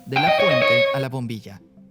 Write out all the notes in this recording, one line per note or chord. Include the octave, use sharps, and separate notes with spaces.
G5
D#5
C#5
D#5
C#5